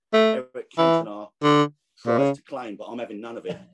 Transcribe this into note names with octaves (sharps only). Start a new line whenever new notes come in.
A3
E3
D3
A#2
C#3